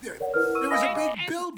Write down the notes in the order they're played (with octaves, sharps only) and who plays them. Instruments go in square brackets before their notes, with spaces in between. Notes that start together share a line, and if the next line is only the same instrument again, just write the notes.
[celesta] A#4 C#5 D5 F#5
E4 A#4 B4 F6
C#6 E6 D#7
D#5 F5 G#5 B5 D#6 A#6
D#5 D6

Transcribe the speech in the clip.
There, there was a And- big and billboard.